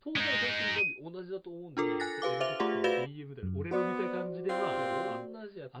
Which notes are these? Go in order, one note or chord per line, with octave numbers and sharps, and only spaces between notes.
G#3 D#4
D4 F4 A4 A#4
G#5 F#6 A6 A#6
G4 B4 F5 D6
C5 E5 D6 F7
A3 F4 G4 G#4 F#5
F#4 B4 D5 F5 E7 G7
F#2
B3 F#4 C5 D5
C4 F4 G4